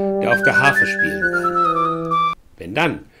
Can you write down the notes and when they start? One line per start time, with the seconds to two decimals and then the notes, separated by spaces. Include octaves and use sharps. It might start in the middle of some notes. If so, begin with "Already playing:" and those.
Already playing: G3
0.31 G3 G6
0.43 F#6
0.54 F#6
0.65 G#6
0.76 G3 A6
0.98 G#6
1.21 F3 F#6
1.33 F6
1.43 E6
1.55 E6
1.65 E3 D#6
1.75 D6
1.85 D#6
2.11 D6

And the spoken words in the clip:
der auf der Harfe spielen kann. Wenn dann